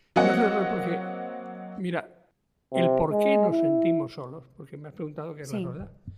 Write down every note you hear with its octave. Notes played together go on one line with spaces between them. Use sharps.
F#3 A#3 C4 D#5 F#5
C3
G#3
E4